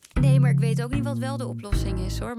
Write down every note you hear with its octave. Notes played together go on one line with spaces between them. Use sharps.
C#3 F3
A#2
A1 D#3